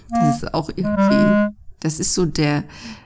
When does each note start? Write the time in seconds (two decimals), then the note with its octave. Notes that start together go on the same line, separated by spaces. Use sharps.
0.11 A#3
0.83 G#3
0.97 G3
1.10 G#3